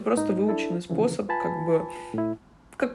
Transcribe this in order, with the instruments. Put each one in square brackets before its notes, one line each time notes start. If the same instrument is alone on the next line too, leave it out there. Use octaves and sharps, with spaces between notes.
[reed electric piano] G#2 D#4
D4 E4 A4
D2 C#3 E3 F3
F4 B4 G#5 A5 B5
A2 E4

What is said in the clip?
просто выученный способ, как бы, как